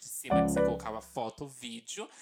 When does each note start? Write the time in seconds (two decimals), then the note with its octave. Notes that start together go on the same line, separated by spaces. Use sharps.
0.30 C#2 C#3 F3 D5 F#5
0.56 B4 D5